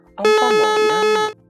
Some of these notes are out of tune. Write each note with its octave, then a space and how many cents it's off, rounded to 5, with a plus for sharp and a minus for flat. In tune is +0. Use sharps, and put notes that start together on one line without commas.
A4 -45